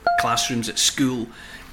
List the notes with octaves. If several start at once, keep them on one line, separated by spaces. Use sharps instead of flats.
F5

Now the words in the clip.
classrooms at school,